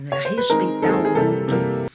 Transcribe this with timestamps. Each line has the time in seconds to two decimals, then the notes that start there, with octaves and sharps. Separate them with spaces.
0.12 C#5
0.25 C5
0.38 B4
0.50 D#3 G#3 C4 A#4
0.82 D#3 G#3 C4 A4
0.89 G#4
0.93 A4
1.05 G#4
1.15 C3 E3 G3 A#3 A4
1.48 C3 E3 G3 A#3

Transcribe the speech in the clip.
né, a respeitar o outro